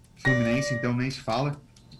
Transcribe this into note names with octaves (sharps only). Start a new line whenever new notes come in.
D5 A#6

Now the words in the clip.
Fluminense, então nem se fala.